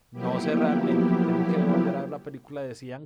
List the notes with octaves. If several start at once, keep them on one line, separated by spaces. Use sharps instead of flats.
F3 F#3 A#3 B3 E4 G4